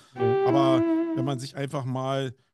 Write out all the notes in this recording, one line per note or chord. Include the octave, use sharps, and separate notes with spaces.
G4
E4